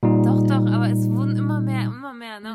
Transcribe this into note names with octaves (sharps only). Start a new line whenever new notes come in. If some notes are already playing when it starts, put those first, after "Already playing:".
A#2 G3 D#4